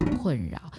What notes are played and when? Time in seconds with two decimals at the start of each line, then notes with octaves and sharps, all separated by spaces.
0.01 F4
0.06 D4
0.12 B3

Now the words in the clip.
困扰，